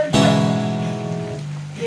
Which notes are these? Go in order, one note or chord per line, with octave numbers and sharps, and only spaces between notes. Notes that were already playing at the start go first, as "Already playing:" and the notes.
G#2 B2 E3 G#3 C#4 E4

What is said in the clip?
el puerto. Y